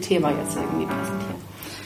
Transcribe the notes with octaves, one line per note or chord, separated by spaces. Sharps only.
E3 G3 D4
E2 C#3 G3
A2 G3 C#4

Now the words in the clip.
Thema jetzt irgendwie präsentieren.